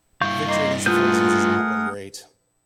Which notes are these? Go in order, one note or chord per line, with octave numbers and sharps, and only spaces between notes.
G2 E4 F5 C#6 G6
A#3 D#5 C6
A3 F4 G#4 A#4 B4 F#5 G6